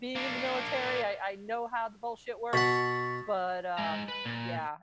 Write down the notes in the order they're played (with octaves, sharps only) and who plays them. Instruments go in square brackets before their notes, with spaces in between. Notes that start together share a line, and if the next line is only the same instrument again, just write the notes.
[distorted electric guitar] A#3 D4
[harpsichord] B2 F#5 [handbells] C#6 A6 B6
[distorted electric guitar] G#3 A#5
B4
A#2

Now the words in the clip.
being in the military. I, I know how the bullshit works, but uh, yeah,